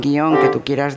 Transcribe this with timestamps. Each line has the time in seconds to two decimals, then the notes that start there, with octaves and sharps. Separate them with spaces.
0.30 D3 F3 C4 G4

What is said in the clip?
guion que tú quieras